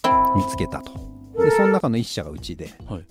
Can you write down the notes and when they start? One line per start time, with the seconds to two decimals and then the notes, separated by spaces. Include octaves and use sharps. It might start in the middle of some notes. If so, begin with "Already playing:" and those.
0.04 C4 E4
1.35 A4 A#4